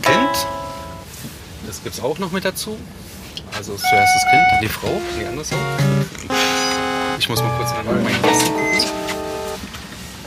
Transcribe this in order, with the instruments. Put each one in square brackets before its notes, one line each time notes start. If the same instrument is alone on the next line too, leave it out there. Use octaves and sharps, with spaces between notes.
[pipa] C4 C#4 E4
[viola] F#5
F#5
[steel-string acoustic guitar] F4
C#3 F#4 A#4 F5
C#3 G3
[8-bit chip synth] C4 G#4 F#5
[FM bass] B2 [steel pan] A4 [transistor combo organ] D5 G#5 D6
[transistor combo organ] B2 D4 [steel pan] G3 A3 F4 [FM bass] B3
[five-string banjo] A3 A#5 [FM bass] D#4 [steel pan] B4 D5 F#5
[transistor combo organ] G4 A4 D#5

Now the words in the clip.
Kind. Das gibt's auch noch mit dazu. Also zuerst das Kind, dann die Frau, nee, andersrum. Ich muss mal kurz nach meinen Gästen gucken.